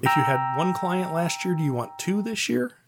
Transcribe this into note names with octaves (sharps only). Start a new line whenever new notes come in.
G5 A#5 E6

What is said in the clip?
If you had one client last year, do you want two this year?